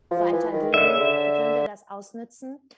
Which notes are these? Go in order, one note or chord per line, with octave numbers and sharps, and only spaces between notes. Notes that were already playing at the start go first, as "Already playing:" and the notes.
F3
E3
D#3
D3 E5
C#3
D3